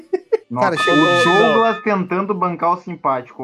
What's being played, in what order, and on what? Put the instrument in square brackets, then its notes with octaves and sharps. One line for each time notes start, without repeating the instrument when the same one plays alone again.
[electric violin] D#6 A6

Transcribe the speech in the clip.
Nossa, Cara, chegou- o chegou- Douglas tentando bancar o simpático.